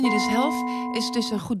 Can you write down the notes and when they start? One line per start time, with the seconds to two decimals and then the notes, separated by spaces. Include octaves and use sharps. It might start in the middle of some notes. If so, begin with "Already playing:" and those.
0.03 B3 A4 F#5 B5 C6 C7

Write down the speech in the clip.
Need Is Health is dus een goed